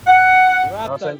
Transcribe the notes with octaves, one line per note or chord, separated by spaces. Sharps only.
F#5